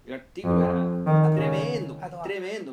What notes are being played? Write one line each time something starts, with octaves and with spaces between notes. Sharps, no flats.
F2
D#3
C#3